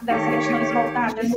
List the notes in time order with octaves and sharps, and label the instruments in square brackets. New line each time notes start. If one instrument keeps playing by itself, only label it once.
[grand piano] D#3 A3 A4 [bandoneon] G4 [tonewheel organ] C#5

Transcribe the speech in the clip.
das questões voltadas